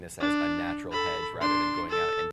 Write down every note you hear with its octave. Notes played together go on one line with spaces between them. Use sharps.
D4
A4 B5
D4 C6
A4